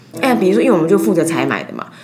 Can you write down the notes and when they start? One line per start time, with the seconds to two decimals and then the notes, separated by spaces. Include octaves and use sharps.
0.14 A2 E3 G#3 E4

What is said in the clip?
哎，比如说因为我们就负责采买的嘛，